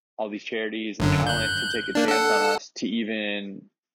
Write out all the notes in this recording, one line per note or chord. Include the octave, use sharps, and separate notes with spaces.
G1 F#2 D3
F#6 G6
A#3 D4
A4 F#5